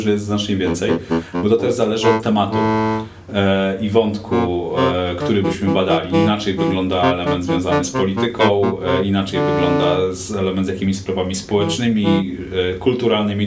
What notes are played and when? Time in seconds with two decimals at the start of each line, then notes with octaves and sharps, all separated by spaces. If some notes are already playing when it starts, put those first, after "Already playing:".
0.66 E2
0.88 E2
1.10 E2
1.34 F2
1.57 G2
2.02 A2
2.47 A2
4.30 A#2
4.75 C3
5.21 D3
5.44 E3
5.67 E3
5.89 E3
6.13 E3
6.57 E3
7.03 C3
7.26 D3
7.48 E3
7.71 D3
7.94 C3
8.17 A#2
8.40 A2
8.62 A#2
8.85 C3
9.30 D3
11.59 E3
12.04 E3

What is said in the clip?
że jest znacznie więcej, bo to też zależy od tematu e, i wątku, e, który byśmy badali. Inaczej wygląda element związany z polityką, e, inaczej wygląda element z jakimiś sprawami społecznymi, kulturalnymi.